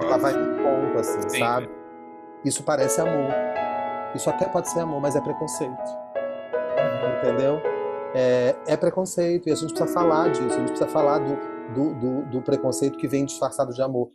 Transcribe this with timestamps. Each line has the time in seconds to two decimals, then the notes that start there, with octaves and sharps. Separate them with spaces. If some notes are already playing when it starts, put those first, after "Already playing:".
Already playing: E4
0.08 D#4 F#4
0.32 D#4 F#4
0.58 E4 G#4
0.82 F#4 A4
1.07 G#4 B4
2.80 A4 C#5
3.05 C#5 E5
3.30 D#5 F#5
3.55 E5 G#5
4.29 F#5 A5
4.66 G#5 B5
5.04 G#5 B5
5.29 F#5 A5
5.54 E5 G#5
5.78 D#5 F#5
6.15 C#5 E5
6.53 B4 D#5
6.69 D#5
6.77 C#5 E5
7.02 B4 D#5
7.26 A4 C#5
7.64 G#4 B4
9.50 E4
9.76 D#4 F#4
9.99 E4 G#4
10.24 F#4 A4
10.49 D#4 F#4
10.99 E4 G#4
12.47 E4 G#4